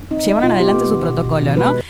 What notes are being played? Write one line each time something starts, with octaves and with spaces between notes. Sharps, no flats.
C4 D#4
G#3 D#4
B2 F4
B3 G4
B3
D#3
B2
B2
B2
G#3 B4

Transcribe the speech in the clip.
llevaron adelante su protocolo, ¿no?